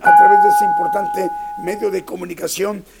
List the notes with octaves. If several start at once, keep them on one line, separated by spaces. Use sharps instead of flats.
G#5 F#6